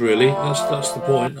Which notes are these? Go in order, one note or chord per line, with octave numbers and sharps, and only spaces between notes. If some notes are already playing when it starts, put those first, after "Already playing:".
Already playing: A#2
G3
A3
F3
F3
F3